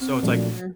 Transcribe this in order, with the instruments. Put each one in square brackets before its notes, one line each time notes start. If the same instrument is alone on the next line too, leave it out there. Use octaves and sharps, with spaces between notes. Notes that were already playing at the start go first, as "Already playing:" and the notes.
Already playing: [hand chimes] C4
[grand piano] A#2 F3 A3 D4 F#4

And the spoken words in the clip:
So it's like, Mhm.